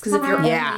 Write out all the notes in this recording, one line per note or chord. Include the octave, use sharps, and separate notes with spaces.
D4
C#4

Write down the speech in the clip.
Because if you're Yeah.